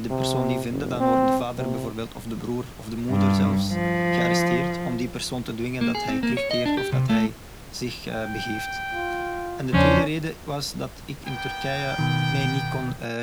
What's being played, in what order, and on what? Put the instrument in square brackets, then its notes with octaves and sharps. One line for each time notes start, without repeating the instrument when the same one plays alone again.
[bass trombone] C3
F#1
C4
C3
[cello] G2
F3
[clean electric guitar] A#3
G#4
C4
A#3
C#5
D#5
D4
G4
C3
A3
[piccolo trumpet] G5
[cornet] F4
[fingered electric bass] E2 C#3 F3 [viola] C#4 [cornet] D4 [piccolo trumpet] C5
[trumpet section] A#3 B3 G5
[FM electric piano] B2 D#3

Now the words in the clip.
de persoon niet vinden, dan wordt de vader bijvoorbeeld, of de broer, of de moeder zelfs, gearresteerd om die persoon te dwingen dat hij terugkeert of dat hij zich uh, begeeft. En de tweede reden was dat ik in Turkije mij niet kon uh,